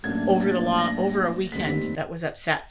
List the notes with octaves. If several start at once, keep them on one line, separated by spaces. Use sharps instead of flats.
A1 A2 F#3 A#3 D4 G#6
A6
A#6
F1 D#2 D#3 G3 C4 B6